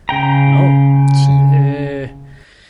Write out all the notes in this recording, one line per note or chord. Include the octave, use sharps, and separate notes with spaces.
C#3 G5 A#5